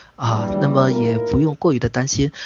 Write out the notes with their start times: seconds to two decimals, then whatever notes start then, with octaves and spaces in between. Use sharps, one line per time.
0.24 A#1 A#2 C#3 E3 G3
0.91 D#2 A2 E4 F4 A#4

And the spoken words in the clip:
啊，那么也不用过于的担心。